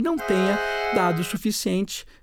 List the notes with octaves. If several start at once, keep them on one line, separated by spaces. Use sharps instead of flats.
G#4 C5 D#5 E5 F#5